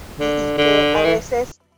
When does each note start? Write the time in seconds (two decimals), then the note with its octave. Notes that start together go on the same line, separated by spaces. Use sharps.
0.20 D3
0.58 D3
0.94 D#3
1.04 E3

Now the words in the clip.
y, que a veces